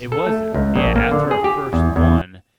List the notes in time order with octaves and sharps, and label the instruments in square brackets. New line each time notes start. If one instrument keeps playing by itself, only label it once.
[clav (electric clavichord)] A4
A3
C#2
A#1
A#3
D3
G#4
G4
E2
E2